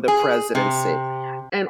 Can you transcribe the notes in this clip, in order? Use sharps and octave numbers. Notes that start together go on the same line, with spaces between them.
G#4
C3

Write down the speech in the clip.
the presidency, and